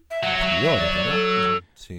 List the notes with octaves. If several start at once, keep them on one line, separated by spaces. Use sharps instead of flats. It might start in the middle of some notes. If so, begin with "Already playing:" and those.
E5
F#3 F#5
E5
F#3
E5
E5
D5
D5
A4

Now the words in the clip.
bastidores, ¿verdad? Sí.